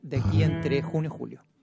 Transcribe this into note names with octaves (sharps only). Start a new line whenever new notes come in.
A#2
G2
G#2
E3